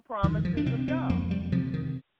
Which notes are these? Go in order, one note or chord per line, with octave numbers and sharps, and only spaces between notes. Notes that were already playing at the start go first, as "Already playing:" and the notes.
F2 D#3
F3
D4
C3 C4
C4
F2 A#3
G3
C3 F3
D#3